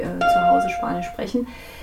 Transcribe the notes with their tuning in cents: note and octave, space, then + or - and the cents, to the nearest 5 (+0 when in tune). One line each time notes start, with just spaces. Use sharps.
F5 +0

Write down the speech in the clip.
äh, zu Hause Spanisch sprechen.